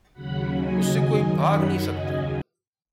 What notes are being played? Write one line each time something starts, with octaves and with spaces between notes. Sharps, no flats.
D#2 C#3 F#3 F#5 B5
D#5 G#5
F#2 D#3 F#3
F#5 B5
D#2 C#3 F#3 D#5 G#5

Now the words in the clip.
اس سے کوئی بھاگ نہیں سکتا۔